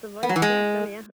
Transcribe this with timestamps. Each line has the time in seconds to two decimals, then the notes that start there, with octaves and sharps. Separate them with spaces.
0.23 B3
0.29 F#3
0.36 E3
0.42 G#3